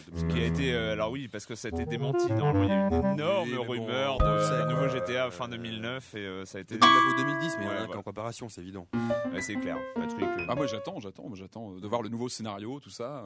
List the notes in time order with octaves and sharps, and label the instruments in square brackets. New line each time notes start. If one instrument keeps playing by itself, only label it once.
[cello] E2
[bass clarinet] E2
D#3
C#3
F4
A2
D3
G2
G3
E2
G3
[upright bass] D#3 [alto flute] C5 [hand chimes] D#5 D#6
[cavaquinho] E4 C#6 D6
[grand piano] A#2
D5
C4
B6
C4
C5
A#3
F4
D#7
C#5